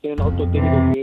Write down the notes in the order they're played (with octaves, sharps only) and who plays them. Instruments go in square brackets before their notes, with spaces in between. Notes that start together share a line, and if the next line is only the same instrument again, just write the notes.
[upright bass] F2 B2
[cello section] C3 E3